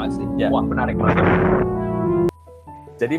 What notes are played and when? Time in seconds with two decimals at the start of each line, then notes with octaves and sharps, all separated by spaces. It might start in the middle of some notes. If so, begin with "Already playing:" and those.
Already playing: B1 A#2 G3 C#4
0.33 D2 C3 E3 A3
0.89 G1 F#2 D3 F3 D4
1.18 F#4
1.45 A#1 A#2 F3 G#3 F#4
1.73 E4
2.01 G1 G2 E3 G3 F4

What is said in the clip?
Asik. Ya. Wah menarik menarik. Jadi